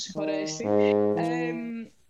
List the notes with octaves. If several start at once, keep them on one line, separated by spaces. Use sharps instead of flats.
D#3
G#2
E3